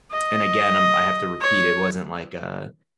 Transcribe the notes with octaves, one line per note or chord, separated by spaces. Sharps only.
D#5
C#5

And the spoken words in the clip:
and again, I'm, i have to repeat, it wasn't like, uh,